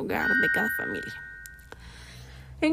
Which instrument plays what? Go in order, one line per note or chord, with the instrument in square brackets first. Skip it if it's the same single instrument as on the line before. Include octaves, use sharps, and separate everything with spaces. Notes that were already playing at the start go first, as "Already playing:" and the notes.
[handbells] F#6 G6 A#6